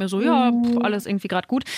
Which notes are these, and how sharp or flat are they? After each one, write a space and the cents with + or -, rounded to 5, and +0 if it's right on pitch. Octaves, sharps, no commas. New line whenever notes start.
A#3 +35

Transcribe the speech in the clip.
mir so, ja, pff, alles irgendwie gerade gut.